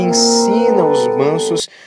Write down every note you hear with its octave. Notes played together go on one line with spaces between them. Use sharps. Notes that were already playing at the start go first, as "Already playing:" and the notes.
Already playing: A#2 C4 E4 F#4
G#4 A#4
C5
B4
D3 G3 B3 A#4
A4 B4